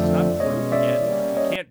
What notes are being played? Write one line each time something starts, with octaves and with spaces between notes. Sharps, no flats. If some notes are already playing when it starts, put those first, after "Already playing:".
Already playing: F2 D3 F3 A3 C4 D5 E5
B2 G#3 C#4 C#5 D#5
D5 E5
G3 A#3 C#4
C#5 D#5